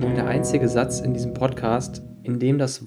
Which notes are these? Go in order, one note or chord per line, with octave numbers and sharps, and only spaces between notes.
D#1 C2 B2